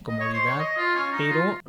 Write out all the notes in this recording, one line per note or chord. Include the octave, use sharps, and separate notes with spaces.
D#5
C#5
C5
C#5
D#5
F4
C#4
D#4
F4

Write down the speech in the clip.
comodidad, pero